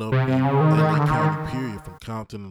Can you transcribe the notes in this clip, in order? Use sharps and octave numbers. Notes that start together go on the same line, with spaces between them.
C3
C3
C#3
D#3
D#3
D3
D#3